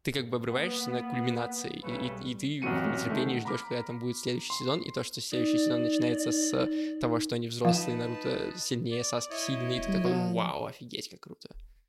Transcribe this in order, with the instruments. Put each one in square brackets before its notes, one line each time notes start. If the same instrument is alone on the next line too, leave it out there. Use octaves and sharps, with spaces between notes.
[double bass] G2
[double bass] A#3 [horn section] B3
[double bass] B1 G3 [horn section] C#3 A3 B4
[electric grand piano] A1 F#2 C4 F#4 C#7 D#7
D3 D#3 G#3 A3
F#5
A#5 B5 D6 F6
C6
[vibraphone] D#4 [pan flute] D5
[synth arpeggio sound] F3 E7 [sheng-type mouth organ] D#4 B4 A5
[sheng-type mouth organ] D5
E4 C#5 D#5